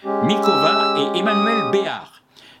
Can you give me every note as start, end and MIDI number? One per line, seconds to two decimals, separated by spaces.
0.05 1.83 56
0.05 1.83 61
0.05 1.83 67
0.43 0.99 88
1.25 1.69 87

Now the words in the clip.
Mikova et Emmanuel Béard.